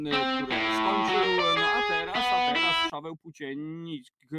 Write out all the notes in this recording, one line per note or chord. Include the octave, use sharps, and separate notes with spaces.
C4
A2
F#3
A#4
D5
G#4
B3
E4